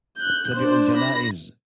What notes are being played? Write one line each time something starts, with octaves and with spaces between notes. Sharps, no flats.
F#6 G6
D4 C5
B5 A#6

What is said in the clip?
Tabi'ul janaiz.